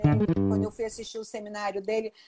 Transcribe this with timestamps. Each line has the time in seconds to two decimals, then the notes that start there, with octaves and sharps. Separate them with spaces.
0.04 D3
0.12 A2
0.20 G#3
0.28 E3
0.36 G2